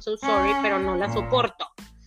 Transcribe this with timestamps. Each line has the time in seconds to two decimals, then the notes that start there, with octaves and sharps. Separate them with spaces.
0.22 C#4
1.03 A#2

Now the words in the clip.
so sorry, pero no la soporto.